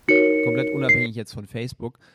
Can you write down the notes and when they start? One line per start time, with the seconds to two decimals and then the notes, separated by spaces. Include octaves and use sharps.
0.08 D#4 F#4 A#4 C#5 C#7
0.89 C7